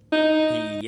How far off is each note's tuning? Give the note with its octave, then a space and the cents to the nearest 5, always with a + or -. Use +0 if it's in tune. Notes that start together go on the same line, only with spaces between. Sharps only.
D#4 +0